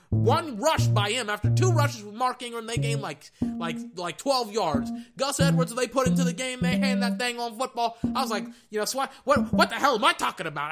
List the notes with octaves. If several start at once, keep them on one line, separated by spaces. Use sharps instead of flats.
A2
A#2
A#2
C#3
A#3
A#3
E3
F3
F3
G3
A#3
A3
G3